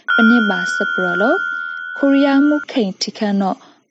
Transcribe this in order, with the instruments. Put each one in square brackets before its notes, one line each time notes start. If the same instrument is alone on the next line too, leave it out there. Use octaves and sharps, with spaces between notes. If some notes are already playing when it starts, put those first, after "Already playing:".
[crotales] F6 F#6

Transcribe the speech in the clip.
ပနစ်ပါစပရလောကိုရီးယားမှုခိန်တိခန့်နော